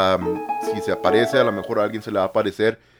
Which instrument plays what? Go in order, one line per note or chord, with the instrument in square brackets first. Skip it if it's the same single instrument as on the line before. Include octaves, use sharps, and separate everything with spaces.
[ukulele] D#4 A4 A5
G#5
G#5
E4 A4
C#4 E4 A4 F#5
E5
C#5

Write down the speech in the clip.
si se aparece, a lo mejor a alguien se le va a aparecer